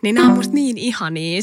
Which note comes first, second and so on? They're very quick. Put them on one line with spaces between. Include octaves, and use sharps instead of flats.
F4 B3 G3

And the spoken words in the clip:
niin nämä on musta niin ihania.